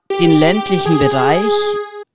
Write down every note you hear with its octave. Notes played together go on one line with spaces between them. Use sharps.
G4
G#4